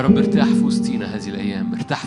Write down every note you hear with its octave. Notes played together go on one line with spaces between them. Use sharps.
G3 G#3 A#3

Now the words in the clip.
رب ارتاح في وسطينا هذه الأيام ارتاح